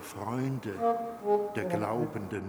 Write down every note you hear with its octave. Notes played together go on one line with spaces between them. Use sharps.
A#3
G#3
F#3
F3
D#3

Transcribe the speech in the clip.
Freunde der glaubenden